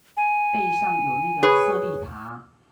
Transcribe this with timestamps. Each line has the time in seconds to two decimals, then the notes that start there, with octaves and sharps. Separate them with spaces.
0.17 G#5
1.43 G#4 B4 C#5